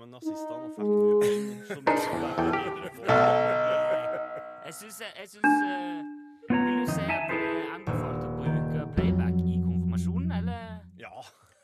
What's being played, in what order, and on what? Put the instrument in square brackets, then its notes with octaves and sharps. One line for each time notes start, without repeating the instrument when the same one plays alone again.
[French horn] D#4
G#3
[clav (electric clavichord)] D4 D#4 G#4 A#4 C5
E2
E2 A4 G5
G4
[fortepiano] B1 A4 [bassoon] D#4
[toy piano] D4
[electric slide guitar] B3 F4 C#5 A#5
F2 D#3 D#4
D#4 E5 G#5 A5
E4 G#4 A4 B4 C5
[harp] D#1
D#3
[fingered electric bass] F2 F#3